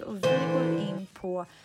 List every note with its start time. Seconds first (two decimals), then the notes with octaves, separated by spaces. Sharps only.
0.23 D3 E3 C5